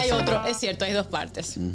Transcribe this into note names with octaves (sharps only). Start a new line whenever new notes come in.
C#4
F4
F3
A3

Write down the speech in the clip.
hay escena. otro, es cierto, hay dos partes.